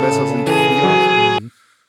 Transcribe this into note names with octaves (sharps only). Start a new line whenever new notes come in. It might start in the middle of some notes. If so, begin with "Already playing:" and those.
Already playing: C#3 A4
E3 G#4
F#3